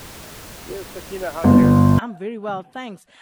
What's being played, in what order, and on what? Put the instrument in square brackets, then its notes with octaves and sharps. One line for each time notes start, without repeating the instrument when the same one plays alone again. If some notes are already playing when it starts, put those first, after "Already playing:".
[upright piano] G1